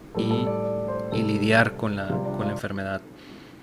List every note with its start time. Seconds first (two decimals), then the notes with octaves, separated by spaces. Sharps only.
0.15 A2 G3 A4
0.31 A4
0.47 D5
0.63 D5
0.88 C5
1.12 C3 G3 A4
2.00 D4
2.09 C3 G3 F4
2.26 D4
2.42 F4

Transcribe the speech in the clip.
y, lidiar con la, con la enfermedad.